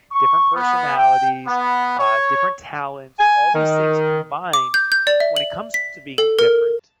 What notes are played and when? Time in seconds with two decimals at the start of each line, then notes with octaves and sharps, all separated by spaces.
0.12 C#6
0.55 B3
0.98 G5
1.48 B3
1.99 C#5
3.19 G#5
3.54 D#3
4.53 D6
4.74 G6
4.92 G6
5.07 D5
5.20 E5
5.37 F#7
5.74 B6
6.18 A4
6.39 A#4